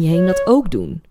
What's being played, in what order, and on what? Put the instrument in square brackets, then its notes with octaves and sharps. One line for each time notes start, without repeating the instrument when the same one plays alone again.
[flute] C#5